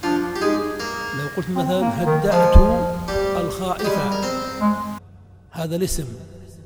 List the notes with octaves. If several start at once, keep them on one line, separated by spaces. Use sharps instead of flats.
F3 D4 F4
G4
G#3 D#4 G#4
A#3 A#4
C4
A#3
D#3
F3 G#3 G#4
G3 G4
G4
G3 G#3 G#4
A#4
C4 C5
G#3